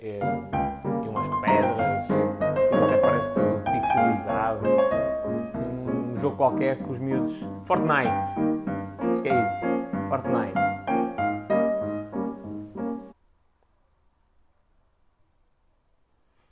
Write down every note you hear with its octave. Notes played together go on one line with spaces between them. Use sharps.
C#3 G3 A#3 F5
C#2 G5
C#3 G3 A#3
G1 C6
C6
G2 D#3 G#3 C4 A#5
G5
G1 F5
G2 D#3 G#3 C4
G1 D#5
C5
G2 D#3 G#3 C4 C#5
C#5
C5
G1 C#5
G2 D#3 G#3 C4
C2 G5
G#5
G5
A#2 G#3 C#4 F5
C2 C#5
A#2 G#3 C#4 C5
C#5
C2 D#5
A#2 G#3 C#4
C2
A#2 G#3 C#4
G2
D#3 G3 A#3 D#4
G2
D#3 G3 A#3 D#4
G2
D#3 G3 A#3 D#4
G2 G5
D#3 G3 A#3 D#4
G2
F3 A#3 C#4
G2 F5
F3 A#3 C#4
G2
F3 A#3 C#4
G2 F5
F3 A#3 C#4 G5
G#2 F5
G3 A#3 C#4 D#5
G#2
G3 A#3 C#4
G#2
G3 A#3 C#4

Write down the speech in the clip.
é, e umas pedras. Aquilo até parece tudo pixelizado. Assim, um jogo qualquer com os miúdos. Fortnite. Acho que é isso. Fortnite.